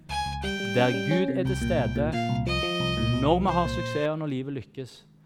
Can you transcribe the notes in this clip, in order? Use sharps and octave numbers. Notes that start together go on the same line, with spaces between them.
C#2 G#5
C#2
G3 G5
G3
C#4
G3
C#4
C3
C2 G5
A#2
C2
A#2
A#2 F5
C2
F3 D#5
F3
C2
A#2
C2
F3
C2 C5
A#2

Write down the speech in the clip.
Der Gud er til stede når vi har suksess, og når livet lykkes.